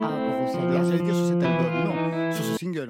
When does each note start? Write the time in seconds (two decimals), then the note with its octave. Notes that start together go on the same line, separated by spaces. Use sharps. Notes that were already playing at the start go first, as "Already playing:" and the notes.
Already playing: A3 E4
0.09 C4
0.54 F3
1.00 F3
1.44 E3 E4
1.67 F4
1.90 E3 D#4
2.12 E4
2.35 A3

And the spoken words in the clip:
Ah, Rosalia. Alors j'allais dire sur cet album, non, sur ce single